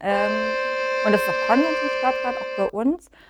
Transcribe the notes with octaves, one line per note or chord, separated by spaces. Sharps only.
C5 D5